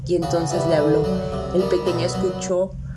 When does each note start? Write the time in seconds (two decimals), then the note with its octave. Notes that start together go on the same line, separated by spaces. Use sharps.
0.22 C#3 F#4
0.50 E3 G3
0.77 D3
1.04 F#3
1.32 C3
1.59 D#3 G3
1.86 B2 C4
2.13 F#3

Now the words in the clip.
y entonces le habló. El pequeño escuchó